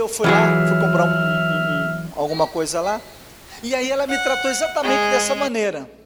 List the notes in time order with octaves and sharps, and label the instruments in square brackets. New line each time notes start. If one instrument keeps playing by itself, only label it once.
[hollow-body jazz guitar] E3 F#3 G#4 [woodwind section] E5 F6
[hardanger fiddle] F#5
G#3 G#4